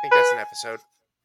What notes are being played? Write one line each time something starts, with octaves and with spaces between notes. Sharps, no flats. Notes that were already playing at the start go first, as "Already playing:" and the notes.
Already playing: G#5
B4